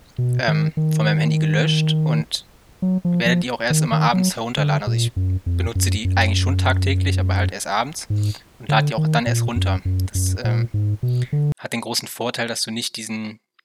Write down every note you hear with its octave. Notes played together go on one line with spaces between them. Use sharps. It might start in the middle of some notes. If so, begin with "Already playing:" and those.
B2
D#3
D#3
F#3
F3
F3
D#3
D#3
F#3
D3
A#2
F#2
F2
F#2
F#2
G#2
D3
D#3
A#2
F#2
F#2
F#2
A#2
G#2
B2
D3